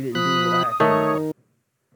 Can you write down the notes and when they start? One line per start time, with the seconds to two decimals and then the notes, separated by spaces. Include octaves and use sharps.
0.15 F3 B5 D#6 F#6
0.80 D#3 A3 C#5